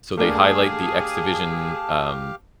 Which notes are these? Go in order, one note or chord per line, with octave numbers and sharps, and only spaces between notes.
A3 A#3 D4 G4 G#4 F5 A5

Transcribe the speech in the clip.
So they highlight the X Division um,